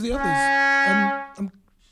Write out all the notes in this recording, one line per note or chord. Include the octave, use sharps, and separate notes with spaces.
C#4